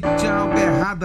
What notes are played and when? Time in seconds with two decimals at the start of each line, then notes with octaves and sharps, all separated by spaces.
0.03 A1 A2 E3 D4 D5
0.51 A1 A2 E3 D4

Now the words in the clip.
que tinha algo errado